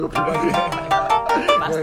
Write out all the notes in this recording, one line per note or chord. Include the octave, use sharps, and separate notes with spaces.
G3 F4
A#3
G3 F4
E4
G3 G4
A#3 A4
G3 A#4
E4 D5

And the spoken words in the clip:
gue pribadi. Pasti